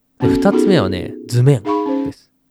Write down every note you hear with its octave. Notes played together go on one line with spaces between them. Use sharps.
B3 C#4 E4 F#4 A4
B3 D#4 F4 F#4 G#4 A4
D#4 G#4 F5 B5 C#6
C#4 C5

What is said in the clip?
で、2つ目はね、図面 です。